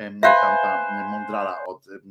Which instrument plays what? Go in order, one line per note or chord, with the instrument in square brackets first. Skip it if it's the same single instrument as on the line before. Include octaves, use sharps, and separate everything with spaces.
[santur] B4 C5 G#5 [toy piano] E5 F5